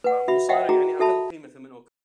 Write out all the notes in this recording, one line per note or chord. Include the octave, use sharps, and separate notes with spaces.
B4 F#5
F#4 E5 B5
D#5 E5 F#5 G5
F#4 G#4 A#5
F#4 A4 E5 A5 B5